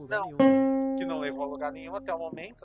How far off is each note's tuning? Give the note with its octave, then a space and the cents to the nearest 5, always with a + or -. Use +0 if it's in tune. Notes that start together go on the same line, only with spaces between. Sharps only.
C4 +40